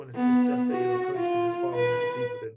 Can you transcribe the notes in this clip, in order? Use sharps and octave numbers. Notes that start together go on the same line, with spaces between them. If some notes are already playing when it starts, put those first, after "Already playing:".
B3
F#4
F4
B4